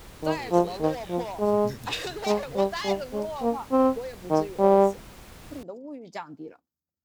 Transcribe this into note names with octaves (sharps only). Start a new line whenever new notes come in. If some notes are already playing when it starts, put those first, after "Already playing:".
D#3
F3
D#3
F3
G#3
G#3
G3
G3
G#3
A#3
C4
D#3
G3